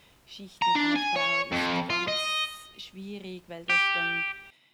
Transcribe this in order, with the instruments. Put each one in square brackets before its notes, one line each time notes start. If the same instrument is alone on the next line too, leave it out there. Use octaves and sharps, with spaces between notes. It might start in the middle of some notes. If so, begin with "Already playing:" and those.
[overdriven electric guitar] A#5
D4
G#5
C#5
F2
F4
D#5
[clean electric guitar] G4